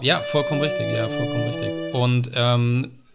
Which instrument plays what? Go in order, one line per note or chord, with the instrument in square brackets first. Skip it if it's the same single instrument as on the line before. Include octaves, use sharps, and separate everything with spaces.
[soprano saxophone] D5
[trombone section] F#3
E3
D3
E3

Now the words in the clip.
Ja, vollkommen richtig. Ja, vollkommen richtig. Und ähm,